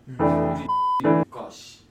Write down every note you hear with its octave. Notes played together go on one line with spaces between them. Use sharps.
F2 E3 A3 D4
E3 A3 D4